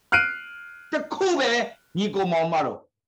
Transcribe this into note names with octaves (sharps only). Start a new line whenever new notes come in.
F6 F#6 C7 D7 D#7